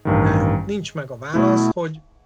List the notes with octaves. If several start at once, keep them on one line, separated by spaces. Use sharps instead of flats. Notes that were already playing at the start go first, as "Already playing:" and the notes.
A1 G2 D#3
B2 A3 E4